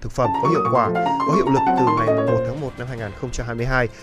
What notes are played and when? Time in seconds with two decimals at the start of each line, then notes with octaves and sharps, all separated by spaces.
0.24 C#3 A5
0.34 A#5
0.45 F#3 A#3 C#6
0.55 D#6
0.65 A#2 C#6
0.75 C6
0.85 F3 A3
0.95 F5
1.05 C#3 A#5
1.20 C6
1.26 A3 C4
1.33 C#6
1.46 C#3 A#5
1.56 A5
1.66 F#3 C4 F#5
1.77 A5
1.87 D#3 C6
1.97 C#6
2.07 A3 C#4 D#5
2.18 C#5
2.28 A#2 C5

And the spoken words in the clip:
thực phẩm có hiệu quả, có hiệu lực từ ngày 1 tháng 1 năm 2022.